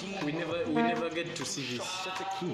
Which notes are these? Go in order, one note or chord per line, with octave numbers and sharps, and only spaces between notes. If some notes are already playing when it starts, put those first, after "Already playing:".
A#3